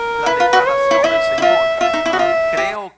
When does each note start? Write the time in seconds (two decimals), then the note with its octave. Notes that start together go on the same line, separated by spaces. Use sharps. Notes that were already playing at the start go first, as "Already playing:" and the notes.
Already playing: A#4
0.26 E4 B4
0.40 F4
0.53 F#4
0.66 C#5
0.91 E4
1.04 E4 E5
1.38 E4
1.42 F4 E5
1.80 F4 E5
1.93 D#4
2.06 E4
2.13 F#4
2.19 F4 E5
2.57 G4